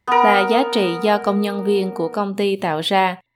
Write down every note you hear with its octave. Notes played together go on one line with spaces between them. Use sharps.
B3 A#4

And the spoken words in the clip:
và giá trị do công nhân viên của công ty tạo ra,